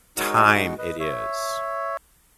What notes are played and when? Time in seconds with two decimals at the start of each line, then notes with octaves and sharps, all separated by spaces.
0.17 G#3 D#4 F#4 A#4 C#5
0.37 D#5 F#5
0.78 B4 D#5
0.99 C#5 E5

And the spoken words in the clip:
time it is.